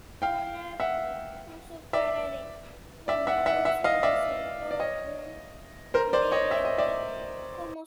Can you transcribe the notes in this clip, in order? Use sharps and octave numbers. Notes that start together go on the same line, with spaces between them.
F5 G5
E5 F#5
D5 E5
D5 E5
E5 F#5
E5 F#5
E5 F#5
D#5 F5
D5 E5
D5
C#5 D#5
A#4 C5
C5 D5
C#5 D#5
E5
D#5
D5 E5